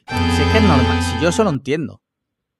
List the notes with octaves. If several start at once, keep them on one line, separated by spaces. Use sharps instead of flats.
F2 B3 G#4 A4 G5 G6